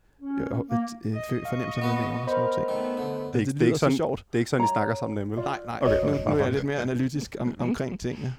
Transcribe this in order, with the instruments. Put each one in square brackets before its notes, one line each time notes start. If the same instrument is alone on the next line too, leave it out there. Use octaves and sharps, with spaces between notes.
[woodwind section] C#4
A#3
[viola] D#5
[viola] D#5 C#6 [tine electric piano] F5
[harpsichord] B3 B4
[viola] A#4 [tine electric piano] C5 D#5 B5
[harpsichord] D#3 [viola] A3 B3
[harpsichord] D3
[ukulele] C#5 A#5
F4 D5
F#4 C#5 D#5